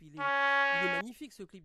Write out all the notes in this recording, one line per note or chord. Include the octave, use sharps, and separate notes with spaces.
C#4